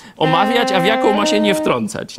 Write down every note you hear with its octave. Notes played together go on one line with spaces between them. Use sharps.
C4
D#4